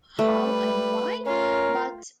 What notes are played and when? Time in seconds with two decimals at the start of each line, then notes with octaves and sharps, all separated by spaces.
0.19 G3 A3 B4
1.26 C#4 F4 A#4